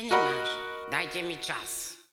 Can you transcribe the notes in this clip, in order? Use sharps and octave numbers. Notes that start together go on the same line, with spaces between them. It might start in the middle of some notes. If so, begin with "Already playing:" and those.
F#4 A#4 D#5 F#5 B5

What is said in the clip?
nemáš. Dajte mi čas.